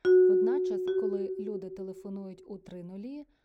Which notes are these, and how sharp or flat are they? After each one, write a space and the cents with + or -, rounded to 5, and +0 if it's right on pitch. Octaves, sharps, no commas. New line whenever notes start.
F#4 -10
F#4 +45